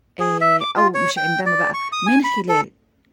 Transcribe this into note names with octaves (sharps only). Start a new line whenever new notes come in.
G#4
E5
D6
F4
C#5
G5
D5
C#6
D#6
G#5
B5
A4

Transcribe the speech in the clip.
أو مش عندما بقى من خلال